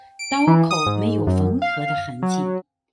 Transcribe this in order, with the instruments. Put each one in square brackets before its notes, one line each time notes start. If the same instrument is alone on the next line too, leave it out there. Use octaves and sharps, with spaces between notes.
[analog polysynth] D7
E3
D#6
G#2
F#2
F5
F#3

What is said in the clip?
刀口没有缝合的痕迹。